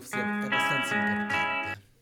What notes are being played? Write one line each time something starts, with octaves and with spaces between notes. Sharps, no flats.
G#3
C#4 E4
G#3
C#4 E4